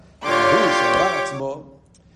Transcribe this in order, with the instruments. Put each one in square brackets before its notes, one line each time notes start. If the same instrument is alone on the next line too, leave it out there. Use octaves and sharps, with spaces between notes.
[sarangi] D3 [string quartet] F4 G5 C6 [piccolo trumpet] G4 [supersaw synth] C#5 D6